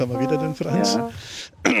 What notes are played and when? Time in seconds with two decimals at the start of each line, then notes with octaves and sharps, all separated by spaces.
0.14 C4
0.69 A#3